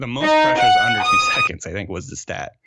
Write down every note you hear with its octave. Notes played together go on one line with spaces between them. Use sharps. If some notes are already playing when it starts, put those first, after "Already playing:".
D#4
F#5
D#6